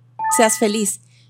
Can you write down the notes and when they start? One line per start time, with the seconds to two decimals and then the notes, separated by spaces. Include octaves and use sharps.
0.19 A5
0.24 A6
0.29 D#6
0.35 B6